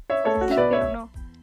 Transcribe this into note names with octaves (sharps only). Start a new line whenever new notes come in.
C#5 E5
A3 A4 C#5
F#4
E5
B2 B4 D5
C#5 E5